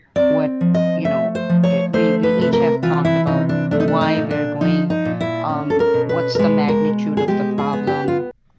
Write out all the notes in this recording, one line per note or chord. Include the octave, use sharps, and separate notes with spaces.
C4 D5
F3
D#5
A3 E5
C5
F3
C#5
A3 C5
B4
C3 B4
A#4
E3 F4
E4
C3 D#4
D4
A3 D4
D#4
D4
D#4
A#2
D4
F3 D#4
D#4
A#2
E4
C#4
A4
A#4
B2
B4
A#4
G#3 B4
A#4
B2
G#4
G#3 G4
G#4
B3
G4
F4